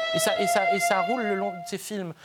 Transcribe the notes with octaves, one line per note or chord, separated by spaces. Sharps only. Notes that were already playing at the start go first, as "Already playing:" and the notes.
Already playing: E5
F5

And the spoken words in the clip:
Et ça, et, ça, et ça roule le long de ces films.